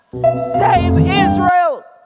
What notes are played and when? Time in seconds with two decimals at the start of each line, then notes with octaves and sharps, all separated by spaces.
0.13 B2
0.24 E5
0.34 B3
0.54 B2 F5
0.75 F1
0.96 E2
1.16 G2 G5